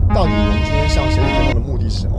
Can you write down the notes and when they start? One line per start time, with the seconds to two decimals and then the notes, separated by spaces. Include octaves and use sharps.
0.09 G#3
0.25 G#3 D#4
1.21 C#3 D#4